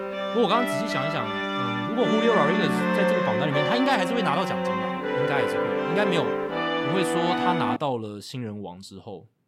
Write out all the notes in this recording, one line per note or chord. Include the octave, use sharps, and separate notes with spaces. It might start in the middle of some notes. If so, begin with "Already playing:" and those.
Already playing: G3 C4
D5
G3 D4 E5
E5
D5
F#3 A3 D4 D5
C5
F#3 C4 D5
C5
D3 G3 C4 B4
C5
E3 B3 D4 D5
F#5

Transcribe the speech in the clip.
不过我刚刚仔细想一想，嗯、呃，如果 Julio Rodriguez 在这个榜单里面，他应该还是会拿到奖金啦，应该还是会啦，应该没有 不会说他拿到了新人王之后，